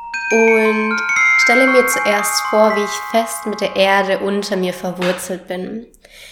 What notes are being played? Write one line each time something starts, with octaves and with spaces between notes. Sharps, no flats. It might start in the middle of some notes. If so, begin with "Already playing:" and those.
Already playing: A#5
G6 D#7
D7
A5
C#7
C6
F6
C#7
E6 C7
G6
C#6
G#5
D#6
C6
C6 B6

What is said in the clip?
und stelle mir zuerst vor, wie ich fest mit der Erde unter mir verwurzelt bin.